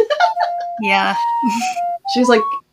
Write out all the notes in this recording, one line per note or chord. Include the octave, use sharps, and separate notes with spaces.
A5
F5
A5
A#5
F#5
F5
G5
B5
C#6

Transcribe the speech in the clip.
Yeah. She's like,